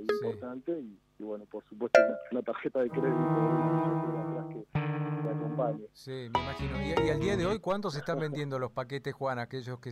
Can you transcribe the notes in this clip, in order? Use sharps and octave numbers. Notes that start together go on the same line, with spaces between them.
G#4
C5 D5 E5 F6
D#3 E3
D3 D#3
E1 E4 G#4 B5
C#2 C#3 F#3
G3 C#4
D#1 A1 D3 E4 A#4
A#2
F#1 B2 D#3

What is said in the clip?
importante y, y, bueno, por supuesto una, una tarjeta de crédito o una billetera atrás que te acompañe. Sí, me imagino. ¿Y, y al día de hoy cuánto se están vendiendo los paquetes, Juan, aquellos que